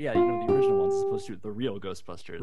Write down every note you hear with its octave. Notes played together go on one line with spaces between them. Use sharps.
F4
G4